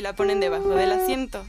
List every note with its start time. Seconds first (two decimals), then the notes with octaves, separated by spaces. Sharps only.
0.19 G4
0.65 G4
0.75 F#4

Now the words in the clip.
la ponen debajo del asiento,